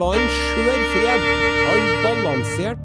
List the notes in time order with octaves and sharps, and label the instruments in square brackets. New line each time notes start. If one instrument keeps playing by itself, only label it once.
[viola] D4 A#4